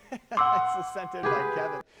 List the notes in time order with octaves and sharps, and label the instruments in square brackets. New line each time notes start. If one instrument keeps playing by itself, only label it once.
[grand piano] F#5 C6 [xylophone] D6 E6
[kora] G4 G#4 B4